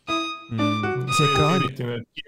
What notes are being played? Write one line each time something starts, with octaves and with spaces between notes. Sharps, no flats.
E4 D#6
D4 D6
F#4
D#6
G4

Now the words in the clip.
mm,. see ekraan. eriti need